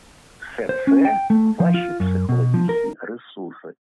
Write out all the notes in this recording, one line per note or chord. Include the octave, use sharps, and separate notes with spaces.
C5
C#4
G5
A3
F3
F4
F#2
B2
F3
A#4